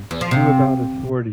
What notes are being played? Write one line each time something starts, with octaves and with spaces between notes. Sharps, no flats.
E2
F3
C3